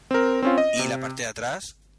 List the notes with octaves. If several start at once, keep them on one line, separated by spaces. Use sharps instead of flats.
C4 A#4
C4 C#4 F4
D#5
C3